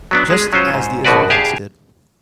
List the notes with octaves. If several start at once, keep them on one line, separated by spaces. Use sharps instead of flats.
F#3 B3 D4
G#3 G#4
F#3 C#4 F4 C5
G#2
A#1 B2 D3 F#4 B4 D5
G4 G#4 F5 G#5 A5